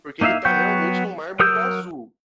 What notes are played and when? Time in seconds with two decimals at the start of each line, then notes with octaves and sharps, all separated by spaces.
0.21 A#3 D#4 E4 E5 F5
0.45 F#3 B3 G5 C#6 G6
1.40 F#3 A#4 D#6 E6 G6